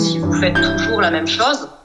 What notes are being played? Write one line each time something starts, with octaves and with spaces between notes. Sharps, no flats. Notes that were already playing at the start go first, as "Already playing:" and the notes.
Already playing: E3 E4
G2
E4 G6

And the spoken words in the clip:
si vous faites toujours la même chose,